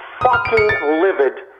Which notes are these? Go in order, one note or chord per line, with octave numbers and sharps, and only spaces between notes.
D#6
F6
D7
C#7
A6